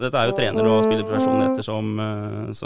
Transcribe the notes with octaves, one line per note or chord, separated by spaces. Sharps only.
G3
A3
C4